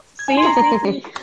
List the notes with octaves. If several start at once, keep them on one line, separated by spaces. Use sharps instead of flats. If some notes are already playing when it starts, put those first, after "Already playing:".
G#6
G#5
C6
A#5